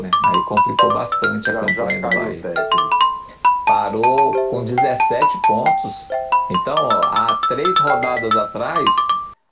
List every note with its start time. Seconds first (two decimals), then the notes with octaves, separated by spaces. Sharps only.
0.13 D6
0.24 B5
0.34 C6
0.57 B5
0.79 B4 D5 F5 C6
0.90 D6
1.12 E6
1.24 F6
1.45 G6
1.68 B6
1.90 C7
2.12 B6
2.56 A4 E5 G5 F6
2.72 C6
2.78 D6
2.92 B5
3.01 C6
3.45 B5
3.67 A5
4.04 A5
4.18 A5
4.33 G4 C5 E5
4.78 G5
5.00 A5
5.22 B5
5.44 A5
5.66 G5
6.10 C5 E5 G5
6.32 B5
6.54 C6
6.77 D6
6.90 E6
7.03 D6
7.16 E6
7.29 D6
7.43 E6
7.65 E6
7.76 E6
7.87 A4 D5 G5 F6
8.03 C7
8.17 B6
8.31 E6
8.76 D6
8.87 C6
8.98 D6
9.09 D6